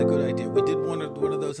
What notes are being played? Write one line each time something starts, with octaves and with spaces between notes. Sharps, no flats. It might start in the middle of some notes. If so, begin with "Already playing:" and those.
Already playing: A2 F3 C4 A4
G4
G4